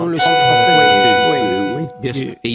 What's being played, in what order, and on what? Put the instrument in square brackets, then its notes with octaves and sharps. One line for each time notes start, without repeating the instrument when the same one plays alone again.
[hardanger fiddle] B4 F#5